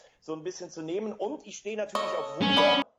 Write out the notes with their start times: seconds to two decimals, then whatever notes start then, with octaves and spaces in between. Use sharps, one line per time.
1.95 A4 C#5 D#5
2.42 C#4
2.57 B3 D4 B5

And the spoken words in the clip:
so ein bisschen zu nehmen. Und ich stehe natürlich auf Wunder.